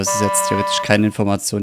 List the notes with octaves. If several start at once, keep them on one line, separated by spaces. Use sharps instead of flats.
D5 B5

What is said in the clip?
es ist jetzt theoretisch keine Information,